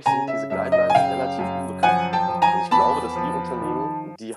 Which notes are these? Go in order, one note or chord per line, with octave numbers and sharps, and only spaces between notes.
C#3 G#5 A#5
E5
F#2 E5
D#5
G#5
C#3 F5 G5
F#2
F3 F#5 G#5
G5 A5
F3
G#5 A#5
E2 A5 B5
F3
D#3